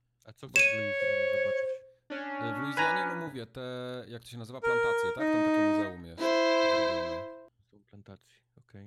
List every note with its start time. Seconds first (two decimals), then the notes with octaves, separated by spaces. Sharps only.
0.56 C#5 D#7 E7
1.00 C5
2.10 C#4 D4
2.77 B4 G#5 A#5
4.63 A#4
5.19 D#4
6.18 E4 C5